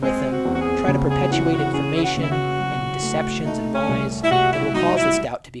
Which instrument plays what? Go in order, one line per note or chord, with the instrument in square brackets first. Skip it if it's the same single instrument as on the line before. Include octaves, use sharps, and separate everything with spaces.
[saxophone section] G#3 [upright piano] C4
[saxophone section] F#4
[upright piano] E2
[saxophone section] F#4
G#4
[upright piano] C#3
[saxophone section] G#4
[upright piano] E3 [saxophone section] F#4
[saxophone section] F#4
[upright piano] C#4 [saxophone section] G#4
[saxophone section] E4
F#4
[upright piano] C#3
[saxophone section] E4
F#4
[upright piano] F#3
A3
[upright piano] A3 [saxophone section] D#4
[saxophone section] C#4
[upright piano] C2
[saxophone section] E4
[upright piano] C3 [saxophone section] F#4
[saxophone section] E4
[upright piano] F#3 [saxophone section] D#4
[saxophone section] E4